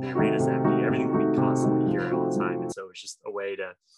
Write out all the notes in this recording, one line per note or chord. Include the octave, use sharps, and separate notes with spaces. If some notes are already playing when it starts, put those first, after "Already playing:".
Already playing: C3
D#3 A3 D#4 F#4
C3
D#3 A3 D#4 F#4
C3
D#3 A3 D#4 F#4
C3
D#3 A3 D#4 F#4
F3
A3 C4 D#4 F#4
F3